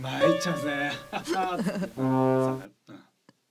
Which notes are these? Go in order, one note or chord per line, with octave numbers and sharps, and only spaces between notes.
C#5 D5
C3